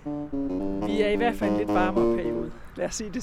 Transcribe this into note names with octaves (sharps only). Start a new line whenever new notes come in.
D3
C#3
F#2
G2
G#2
G2
G2
G#2
G#2
A#2
A#2